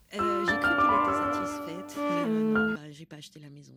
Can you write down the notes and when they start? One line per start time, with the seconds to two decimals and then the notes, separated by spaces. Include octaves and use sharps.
0.19 F4 E6
0.48 D4 A6
0.64 F6
0.78 D6
0.89 B5
0.93 C6
1.08 E6
1.23 E6
1.96 D4
2.25 A3
2.55 F6